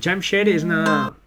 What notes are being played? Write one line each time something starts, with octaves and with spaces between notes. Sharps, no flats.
G#3
G#3
C5